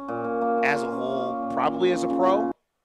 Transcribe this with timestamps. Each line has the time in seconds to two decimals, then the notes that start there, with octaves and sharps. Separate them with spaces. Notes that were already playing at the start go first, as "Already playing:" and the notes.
Already playing: C#4
0.08 A#2
0.24 A#2
0.41 A#3
0.58 C#4
0.75 F4
0.92 C#4
1.09 C#4
1.25 F4
1.42 A#2
1.59 A#2
1.76 F4
1.92 D#4
2.09 C#3
2.26 C#3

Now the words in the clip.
as a whole, probably as a pro.